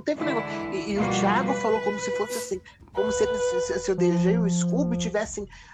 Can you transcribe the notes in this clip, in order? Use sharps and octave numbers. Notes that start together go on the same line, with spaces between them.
D3 E3 G#3 E4
B2 F3 G3 A#3 F4 F#4
B4
B4
F3